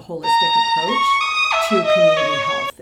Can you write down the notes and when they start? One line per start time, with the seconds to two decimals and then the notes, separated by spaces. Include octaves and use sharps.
0.25 A#5
0.89 C#6
1.21 D#6
1.53 E5
1.85 D#5
2.17 C#5